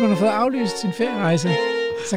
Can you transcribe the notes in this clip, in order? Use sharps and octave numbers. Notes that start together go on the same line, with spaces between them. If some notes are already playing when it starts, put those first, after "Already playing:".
Already playing: C5
C#4 F4 A4
C#4 F#4 A4 A#4
D4 F#4 A4 B4
A3 C4 F4 A4 A#4